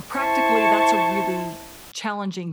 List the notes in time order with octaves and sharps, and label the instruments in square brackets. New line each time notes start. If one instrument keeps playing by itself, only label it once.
[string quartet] E4 C5 A5 C#6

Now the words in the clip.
practically, that's a really challenging